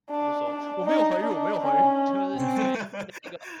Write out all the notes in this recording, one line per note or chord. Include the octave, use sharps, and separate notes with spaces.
D4
D4
D#4
D4
C#4
C4